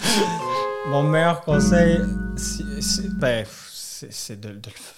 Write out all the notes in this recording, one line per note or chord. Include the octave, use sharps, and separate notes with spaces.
A3
B2 C5 C6
G#4
G#1 A#2 D#3 F#3 G#3 F#6